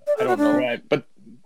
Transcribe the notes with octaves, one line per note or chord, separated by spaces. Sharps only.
D5
A4
F#4
D4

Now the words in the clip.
I don't know, right. but